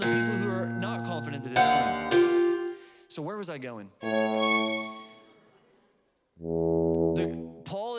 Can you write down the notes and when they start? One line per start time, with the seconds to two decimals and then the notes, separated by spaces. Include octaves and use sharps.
0.02 A#2
1.56 D#2 D3 G4 F5 F#5
2.11 F4 G4
4.03 A2 C#5
4.38 C#6
6.39 E2